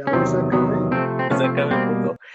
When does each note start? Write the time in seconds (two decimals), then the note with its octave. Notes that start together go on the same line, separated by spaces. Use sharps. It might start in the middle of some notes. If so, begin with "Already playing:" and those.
0.07 C#4
0.13 E2 C3 D#3 F#3 C4
0.52 E2 C3 D#3 F#3 B3
0.91 C3 F3 A3 C4
1.19 C4
1.31 C3 F3 A3 B3 C#4
1.44 C4
1.57 B3
1.71 B2 G3 A#3 C4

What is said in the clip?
A ver, sácame. Sácame, puto.